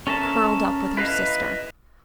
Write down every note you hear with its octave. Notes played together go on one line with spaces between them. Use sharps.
C#4 A4 A#4 E5 A5
E4 B4 D#5 F5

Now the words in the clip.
curled up with her sister.